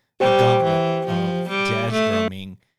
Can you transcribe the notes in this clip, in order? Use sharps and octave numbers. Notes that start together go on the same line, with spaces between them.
G3 G4 C5 G5
E3
F3
G3
A3